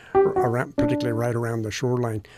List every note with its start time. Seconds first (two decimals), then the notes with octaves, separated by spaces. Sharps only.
0.15 G4
0.36 F#4
0.78 D4